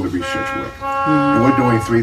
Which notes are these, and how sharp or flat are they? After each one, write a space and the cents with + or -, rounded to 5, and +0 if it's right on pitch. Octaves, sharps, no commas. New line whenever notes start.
C#4 -40
C#4 -20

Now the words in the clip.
the research work. And we're doing three